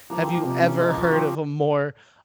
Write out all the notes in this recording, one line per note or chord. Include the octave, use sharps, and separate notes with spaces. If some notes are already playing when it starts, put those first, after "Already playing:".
F3 A#3
C4
F3
A#3
C3
C#4
F3 G#3
F3 A#3
C#4
F3 C4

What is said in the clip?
Have you ever heard of a more